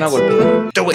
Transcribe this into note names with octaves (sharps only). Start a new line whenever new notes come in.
E3 G3 B4
A4
F3 A3 B4